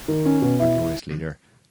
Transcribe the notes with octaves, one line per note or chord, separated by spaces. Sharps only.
D#3
C#4
B2
E4